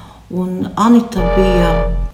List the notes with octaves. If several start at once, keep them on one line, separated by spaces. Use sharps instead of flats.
F1 G#4 A#4 D5